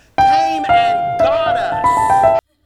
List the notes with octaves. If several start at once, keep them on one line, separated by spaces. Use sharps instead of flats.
G5
F5
E5
F5
A5
B5
A5
G5
E5